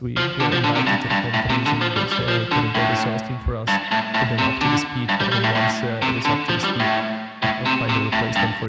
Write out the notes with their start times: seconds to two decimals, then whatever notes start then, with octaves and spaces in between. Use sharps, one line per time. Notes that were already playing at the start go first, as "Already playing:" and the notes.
0.17 F3
0.40 D3
0.52 F3
0.64 D3
0.76 C3
0.87 G2
1.10 G2
1.34 A2
1.50 C3
1.66 D3
1.81 F3
1.96 G3
2.12 G3
2.28 F3
2.51 D3
2.75 A2
3.68 G2
3.91 A2
4.14 A2
4.38 C3
4.61 D3
5.09 G2
5.20 G3
5.32 G3
5.44 A2
5.55 A2
6.02 C3
6.25 D3
6.49 F3
6.64 G3
6.80 A2
7.42 A2
7.66 C3
7.89 C3
8.12 A2
8.36 G2